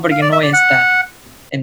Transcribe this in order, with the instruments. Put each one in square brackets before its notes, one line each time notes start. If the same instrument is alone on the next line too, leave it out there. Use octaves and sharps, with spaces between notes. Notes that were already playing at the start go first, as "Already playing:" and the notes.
[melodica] F5
D5
E5
D5
F#5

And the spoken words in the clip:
porque no voy a estar en